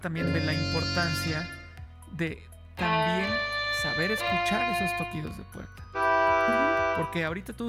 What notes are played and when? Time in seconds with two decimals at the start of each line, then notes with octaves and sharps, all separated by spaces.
0.17 F#1 C#4 F4 C5
2.78 A3
3.21 D5
4.20 F4
5.94 E4 G4 B4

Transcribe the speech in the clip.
también de la importancia de también saber escuchar esos toquidos de puerta. Porque ahorita tú